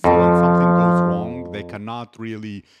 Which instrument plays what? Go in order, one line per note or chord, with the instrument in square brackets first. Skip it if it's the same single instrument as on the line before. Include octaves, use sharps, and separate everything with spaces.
[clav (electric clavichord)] F2 [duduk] F3